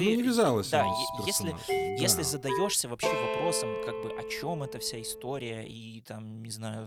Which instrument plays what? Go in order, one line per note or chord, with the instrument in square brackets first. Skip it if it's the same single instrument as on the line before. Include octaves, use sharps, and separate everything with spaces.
[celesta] E5 G5 B5 D#7
G4 F#5 C7 C#7 F#7
G4 A4 B5 G#6 A#6
[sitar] A3 C5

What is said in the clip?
Ну, не вязалось да, если, да. если задаешься вообще вопросом, как бы о чем эта вся история и там, не знаю,